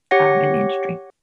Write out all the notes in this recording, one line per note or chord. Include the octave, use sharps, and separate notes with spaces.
G4 C#5 F#5 A#6